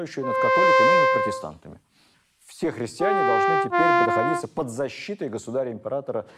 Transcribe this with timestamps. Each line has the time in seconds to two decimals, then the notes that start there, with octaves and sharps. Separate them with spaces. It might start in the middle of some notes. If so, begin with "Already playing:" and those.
0.24 C5
3.02 G4
3.72 F4
4.07 F4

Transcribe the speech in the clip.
еще и над католиками, и над протестантами. Все христиане должны теперь находиться под защитой государя-императора